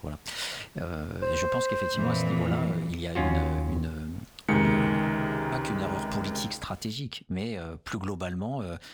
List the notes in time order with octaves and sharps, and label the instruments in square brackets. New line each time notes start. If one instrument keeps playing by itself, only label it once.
[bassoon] C5
[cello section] F2 A#2 E3
[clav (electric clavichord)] D#2 C#4 F4 F#4
[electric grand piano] C#2 C3 D#3 G#3 C#7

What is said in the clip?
Voilà. Euh, je pense qu'effectivement à ce niveau-là, il y a une, une, une pas qu'une erreur politique stratégique, mais euh, plus globalement euh,